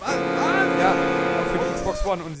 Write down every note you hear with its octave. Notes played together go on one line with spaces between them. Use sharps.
A2 C#3 F3 A#3 B3 C#4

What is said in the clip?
wa- Was? Ja, auch für die Xbox One und